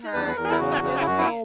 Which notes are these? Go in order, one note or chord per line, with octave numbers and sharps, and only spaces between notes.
E2 B4
B4
E2 A#4
E4
C#3 F#4
C#3
E4
F#2 F#4
E4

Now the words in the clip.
hurt. That was so is sweet. so